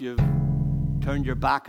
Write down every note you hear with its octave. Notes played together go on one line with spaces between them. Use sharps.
D#1 C#3 E3 G#3